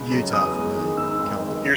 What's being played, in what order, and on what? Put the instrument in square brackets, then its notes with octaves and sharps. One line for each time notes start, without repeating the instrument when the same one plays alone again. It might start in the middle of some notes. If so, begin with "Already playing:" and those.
Already playing: [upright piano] C#2 C#3
F#3
E2 D#6
G#3
D#3
G#2 E6
G#1
D#3